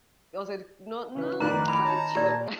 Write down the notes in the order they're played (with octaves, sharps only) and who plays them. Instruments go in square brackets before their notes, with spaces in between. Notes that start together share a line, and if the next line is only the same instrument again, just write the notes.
[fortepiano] C#3 E3 B4
[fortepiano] F2 A2 [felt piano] D#3 [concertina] B4 D5 F#6 [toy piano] A#5
[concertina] G#5 A#5 D6 [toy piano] B5
[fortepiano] D#4 C#5 [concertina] A5 A#5
[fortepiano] A#2 [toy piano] G4 D5